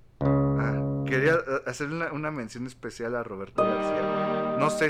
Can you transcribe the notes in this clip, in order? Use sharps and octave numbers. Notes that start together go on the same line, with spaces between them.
C#2 C#3
D#3 G3 A#3 D#5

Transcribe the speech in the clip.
Ah, quería eh, hacer una, una mención especial a Roberto García. No sé